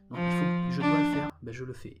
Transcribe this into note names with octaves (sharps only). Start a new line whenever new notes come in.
F3
D4